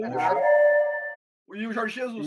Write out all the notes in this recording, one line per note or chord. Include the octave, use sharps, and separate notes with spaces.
F#5
A#5
C#5
F5
D5